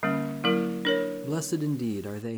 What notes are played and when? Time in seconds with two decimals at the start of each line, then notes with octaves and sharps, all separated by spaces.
0.03 D3 G3 A#3 C#4
0.44 F#3 A#3 E4 A#4
0.85 D4 A#4 C#5